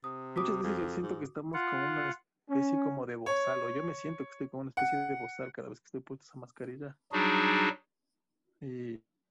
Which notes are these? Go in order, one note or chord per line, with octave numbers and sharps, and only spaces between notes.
C3 D#6
F#4 D6 D#6
F2
G#2
F4 F#5
C#4
C#5
F#5
F#3 G3 D4 D#4 F#4 G#4